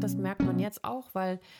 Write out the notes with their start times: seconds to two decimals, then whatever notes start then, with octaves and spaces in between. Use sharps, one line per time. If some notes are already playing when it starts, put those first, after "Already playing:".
Already playing: B2 F#3 C#4
0.40 B2 F#3 C#4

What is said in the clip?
Das merkt man jetzt auch, weil